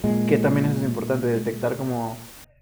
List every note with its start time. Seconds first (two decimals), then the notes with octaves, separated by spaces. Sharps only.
0.04 A#2 G#3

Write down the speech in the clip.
Que también eso es importante, detectar como